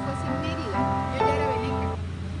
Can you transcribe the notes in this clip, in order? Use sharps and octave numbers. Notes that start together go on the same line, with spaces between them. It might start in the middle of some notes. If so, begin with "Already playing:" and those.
Already playing: F2 C3 G3
F2
C3 G3
F2 A4 A5
C3 G3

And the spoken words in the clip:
fuese Mérida. Yo ya era veneca.